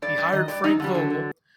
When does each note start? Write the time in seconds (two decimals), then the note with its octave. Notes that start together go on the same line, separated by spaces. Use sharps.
0.02 G2 D5
0.18 G2
0.32 D#3 D#5
0.48 G2 D5
0.64 F#2 D#4
0.80 D3 G3
0.94 D3 F#3
1.10 D3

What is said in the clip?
He hired Frank Vogel,